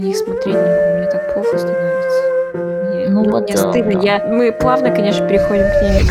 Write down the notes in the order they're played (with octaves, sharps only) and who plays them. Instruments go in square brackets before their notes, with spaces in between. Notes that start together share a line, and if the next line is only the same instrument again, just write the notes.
[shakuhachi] G4
A4
A#4
C5
[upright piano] G3
[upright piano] F3 A3 [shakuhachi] D5
[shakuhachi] A#4
[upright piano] F3 [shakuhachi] C5
[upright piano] F3 [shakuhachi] C5
[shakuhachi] D#5
[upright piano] F3 [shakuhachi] D5
[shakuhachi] D#5
C5
D#5
D#5
[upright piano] D#3
F3
[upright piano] F3 [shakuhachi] D5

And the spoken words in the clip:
них смотреть не могу, мне так плохо становится. Мне, ну, ну, вот, мне стыдно. Да. Я, мы плавно, конечно, переходим к ней